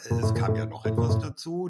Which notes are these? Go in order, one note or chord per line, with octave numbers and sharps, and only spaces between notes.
A#2
A2
A#2
A2
A2
A#2
A2